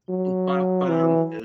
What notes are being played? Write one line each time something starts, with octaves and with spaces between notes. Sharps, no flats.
F#3
E3